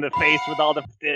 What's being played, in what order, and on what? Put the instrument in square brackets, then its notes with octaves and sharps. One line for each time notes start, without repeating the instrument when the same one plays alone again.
[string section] F5 F#5 [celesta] B5